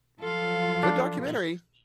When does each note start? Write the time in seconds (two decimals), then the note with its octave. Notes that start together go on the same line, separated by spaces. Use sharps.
0.20 F3 F#3 F4 A4 F5
0.83 D4